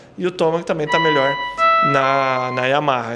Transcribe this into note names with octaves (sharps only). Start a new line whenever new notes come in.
B5
E5
C6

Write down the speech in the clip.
E o Tomac também está melhor na, na Yamaha.